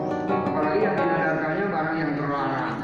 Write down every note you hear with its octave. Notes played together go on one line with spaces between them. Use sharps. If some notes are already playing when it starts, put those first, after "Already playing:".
Already playing: G2 D#3 F#3 B3
D4
G2 D#3 F#3 C#4
D4
D#4
G2 D#3 F#3
C#4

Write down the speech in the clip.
Apalagi yang dinadarkannya barang yang terlarang.